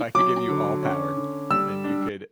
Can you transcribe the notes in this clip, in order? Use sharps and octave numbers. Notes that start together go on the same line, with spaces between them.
F#3 D6
D3
C#4
D3
G3 E6
D4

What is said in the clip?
I could give you all power and you yeah. could